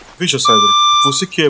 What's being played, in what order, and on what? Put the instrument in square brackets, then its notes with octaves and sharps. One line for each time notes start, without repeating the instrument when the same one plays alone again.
[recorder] D6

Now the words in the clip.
Veja, Cydra, você que é